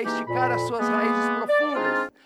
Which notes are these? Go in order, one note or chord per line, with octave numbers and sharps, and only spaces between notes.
E3 G#3 A#3 D#4 G4
F2 A#2 B5
G#3 A#3 B3
D5
G#3 C4 D4 D#4 F4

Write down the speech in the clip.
esticar as suas raízes profundas,